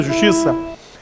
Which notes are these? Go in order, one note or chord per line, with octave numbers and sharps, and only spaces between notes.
E4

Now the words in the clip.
Justiça,